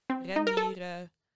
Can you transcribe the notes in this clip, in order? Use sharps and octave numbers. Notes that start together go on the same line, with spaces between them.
C4
D#4
A#4
A4